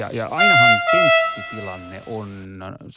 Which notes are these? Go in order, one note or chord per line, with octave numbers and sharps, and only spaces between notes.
F5
E5